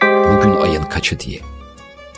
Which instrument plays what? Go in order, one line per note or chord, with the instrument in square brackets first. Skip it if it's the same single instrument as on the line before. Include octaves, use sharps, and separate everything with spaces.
[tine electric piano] G#3 G4 C5 G5 D6 B6